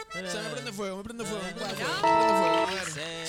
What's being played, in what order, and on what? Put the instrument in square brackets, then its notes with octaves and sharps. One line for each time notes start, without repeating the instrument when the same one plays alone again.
[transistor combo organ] E4 A4 E5 [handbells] A#5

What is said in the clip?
Se me prende fuego, me prende fuego, me prende fuego, me prende fuego. A ver.